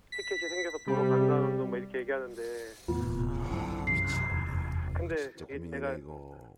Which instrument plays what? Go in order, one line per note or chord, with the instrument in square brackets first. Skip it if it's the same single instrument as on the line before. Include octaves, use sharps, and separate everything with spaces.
[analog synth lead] B6
[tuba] C3 [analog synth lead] G3
[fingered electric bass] E2 [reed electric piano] A2 C3 B3 [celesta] F4
[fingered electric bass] D1 A#2
[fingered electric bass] B1 G2 F#3 [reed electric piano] C4 E4
[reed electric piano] F#2 C3 E3 [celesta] C7
[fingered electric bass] F1 E2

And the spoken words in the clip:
티켓이 생겨서 보러 간다는 둥, 뭐 이렇게 얘기하는데 아, 근데 진짜 이게 고민이네, 내가 이거.